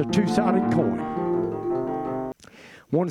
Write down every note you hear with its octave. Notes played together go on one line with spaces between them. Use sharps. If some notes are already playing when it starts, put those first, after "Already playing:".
Already playing: A#2
F3 A3
A3
D3
A#3
G3 A#3
D#4
A#2 F4
D#4
A#3 G4
D#3
F3 G4
F4
A2 G4
A#4
D#3 G4
F4
C3
G4
D#3 A4
C3 G4